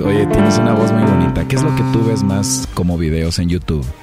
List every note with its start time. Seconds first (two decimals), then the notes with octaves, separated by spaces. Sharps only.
0.05 D3
0.16 F3
0.31 A3
0.38 G3
0.81 G3
1.02 C3
1.57 C3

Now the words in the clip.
Oye, tienes una voz muy bonita. ¿Qué es lo que tú ves más como videos en YouTube?